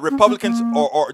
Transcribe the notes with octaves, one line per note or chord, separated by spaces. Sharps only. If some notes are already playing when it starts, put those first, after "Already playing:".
C#4
B3
A#3